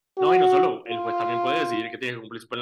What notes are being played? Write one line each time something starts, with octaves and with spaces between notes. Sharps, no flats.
F#4
F4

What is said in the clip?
No, y no solo, el juez también puede decidir que tiene que cumplir su pena